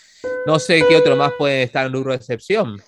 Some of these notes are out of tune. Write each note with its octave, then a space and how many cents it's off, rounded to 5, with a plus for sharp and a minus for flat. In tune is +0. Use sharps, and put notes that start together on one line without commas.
B4 +40
B4 -5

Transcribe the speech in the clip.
no sé qué otro más puede estar en rubro de excepción.